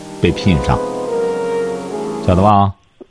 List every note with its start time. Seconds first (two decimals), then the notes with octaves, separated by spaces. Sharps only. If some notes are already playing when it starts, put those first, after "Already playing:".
Already playing: D#3 G3 D4
0.27 C3 F3 G#3 B3 D#4 B4
1.08 F2 C#3 F#3 A#4
1.89 G2 E3 A3 C#4 G#4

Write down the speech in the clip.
被聘上，晓得吧？